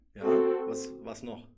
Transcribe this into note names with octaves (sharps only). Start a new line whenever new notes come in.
C4 F#4 A4